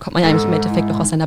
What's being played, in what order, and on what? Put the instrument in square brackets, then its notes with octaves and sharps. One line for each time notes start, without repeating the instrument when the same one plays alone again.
[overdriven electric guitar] G#2 [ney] A4
[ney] E4
D#4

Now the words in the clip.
kommt man ja eigentlich im Endeffekt auch aus seiner